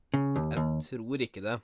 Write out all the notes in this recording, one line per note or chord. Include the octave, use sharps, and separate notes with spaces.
C#3
D#2
D#2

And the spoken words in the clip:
Jeg tror ikke det.